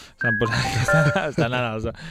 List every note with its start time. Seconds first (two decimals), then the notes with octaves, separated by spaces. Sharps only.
0.21 G6 G#6
0.45 C6
0.65 G5
0.88 D5 G5 C6 F6 G6 A6